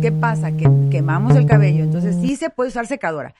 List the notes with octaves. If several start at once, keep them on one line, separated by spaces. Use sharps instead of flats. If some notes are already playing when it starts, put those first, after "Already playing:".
Already playing: D#3
C#3
D3
D3
D#3
F3